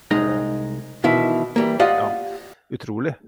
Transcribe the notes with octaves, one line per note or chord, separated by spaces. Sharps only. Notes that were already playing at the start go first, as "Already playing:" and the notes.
C2 G#3 D#4 D#5
B2 D#3 E3 E4
E3 G3 A#3
F4 G4 D5 D#5 F5 F#5